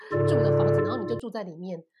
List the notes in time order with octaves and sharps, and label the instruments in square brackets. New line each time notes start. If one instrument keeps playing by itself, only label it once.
[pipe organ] G#2 C#3 F4 A4 D5